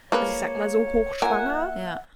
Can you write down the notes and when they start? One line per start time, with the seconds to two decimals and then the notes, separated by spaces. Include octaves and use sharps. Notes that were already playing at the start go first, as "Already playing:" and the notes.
0.12 F3 G#3 A#3 B4 C#5
1.22 A#3 F4 A#4 E5 F#5 G#5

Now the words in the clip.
also ich sag mal so hochschwanger, Ja.